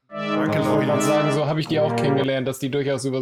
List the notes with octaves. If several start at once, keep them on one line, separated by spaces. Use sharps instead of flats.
D#3 G#3 D5 E5
D5 E5
A#2 G3 A#3